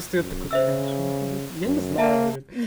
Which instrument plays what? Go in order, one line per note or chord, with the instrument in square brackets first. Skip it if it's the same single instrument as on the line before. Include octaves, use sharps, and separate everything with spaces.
[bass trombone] F#2
[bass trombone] C#3 [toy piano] C5 E5 E6
[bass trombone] F#2
[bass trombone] A#3 [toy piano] E5 A5 A#5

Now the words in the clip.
встает такой, блядь, что надо пилить?» Я не знаю, говорит.